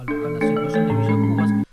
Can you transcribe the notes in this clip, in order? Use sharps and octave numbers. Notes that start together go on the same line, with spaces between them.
D4 A4
E3
A3 D4 A4 C#5
E3
A3 D4 A4 C#5
A2
G#3 C#4
A2
G#3 C#4